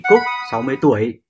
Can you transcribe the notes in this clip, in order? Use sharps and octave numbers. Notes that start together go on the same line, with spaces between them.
F#5
B5
D#6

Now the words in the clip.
Cúc, 60 tuổi,